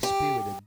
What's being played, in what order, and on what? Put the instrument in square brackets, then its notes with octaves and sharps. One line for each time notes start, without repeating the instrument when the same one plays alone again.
[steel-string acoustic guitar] G4